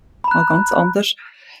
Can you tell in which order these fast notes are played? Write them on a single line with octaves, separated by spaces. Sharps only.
B5 A#5 F#6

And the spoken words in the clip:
mal ganz anders.